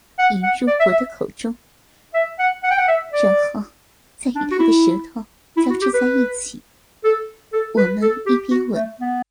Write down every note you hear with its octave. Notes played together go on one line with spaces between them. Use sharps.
F#5
F#5
D5
E5
E5
E5
F#5
F#5
G5
F#5
E5
D5
D4
F#4
E4
E4
F#4
G4
B4
A4
A4
B4
A4
G4
F#4
A3
B3